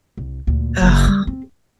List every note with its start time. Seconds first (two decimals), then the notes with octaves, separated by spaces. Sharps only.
0.18 C2
0.47 D2 A#2
0.81 F#1
1.07 D#3 G3
1.27 C4